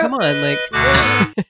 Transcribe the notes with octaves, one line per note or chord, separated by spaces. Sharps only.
B4 D#5
D2 B2 D3 F#4 D6 F#6
G#2 B3 A4 B4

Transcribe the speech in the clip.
come on like yeah,